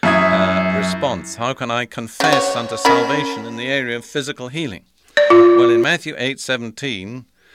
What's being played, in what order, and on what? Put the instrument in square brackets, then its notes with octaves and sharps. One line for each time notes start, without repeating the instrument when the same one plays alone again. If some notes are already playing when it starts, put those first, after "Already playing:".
[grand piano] F#2 E4 E5 D#6 G#6
[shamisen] C#3 F#4
C#5
C#4 A#4 B5
[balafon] D5
F4